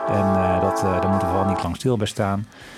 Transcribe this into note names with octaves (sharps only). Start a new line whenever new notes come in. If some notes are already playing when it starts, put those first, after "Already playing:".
Already playing: A3 C#4 E4 G4